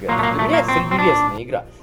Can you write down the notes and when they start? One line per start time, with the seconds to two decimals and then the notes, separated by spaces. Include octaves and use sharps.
0.09 A#2 F#3 A#3
0.19 A3
0.23 A#3
0.39 A3
0.53 A#3
0.68 C4
0.91 C4
0.99 D4